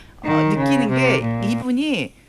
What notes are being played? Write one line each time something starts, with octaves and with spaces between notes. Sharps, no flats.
D#3
C#3
C3
A#2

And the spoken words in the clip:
어, 느끼는 게 이분이